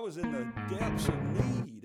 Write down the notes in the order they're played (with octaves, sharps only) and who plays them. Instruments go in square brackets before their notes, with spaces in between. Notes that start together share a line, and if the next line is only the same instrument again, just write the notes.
[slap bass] A#3
G#2
G#1 C#2 A#2 D#3
G#2 C#3 F3 G3
A#2 F3 G3 A3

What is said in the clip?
was in the depths of need